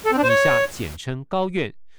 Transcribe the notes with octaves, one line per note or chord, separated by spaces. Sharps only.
A4
C4
D4
C5
C#5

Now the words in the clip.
（以下简称“高院”）。